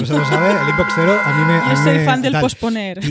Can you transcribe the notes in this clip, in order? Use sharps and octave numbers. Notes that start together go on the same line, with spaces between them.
G#3 B4 C5 F5